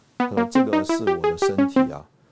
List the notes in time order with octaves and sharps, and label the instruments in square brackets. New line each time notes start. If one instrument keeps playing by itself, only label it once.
[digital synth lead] B3
A#3
C4
D#4
E4
G4
G#4
G4
C#4
C4